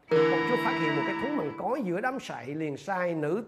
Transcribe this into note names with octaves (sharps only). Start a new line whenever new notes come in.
D3 E3 A3 E4 A#4 A#5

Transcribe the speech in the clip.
Công chúa phát hiện một cái thúng bằng cói giữa đám sậy liền sai nữ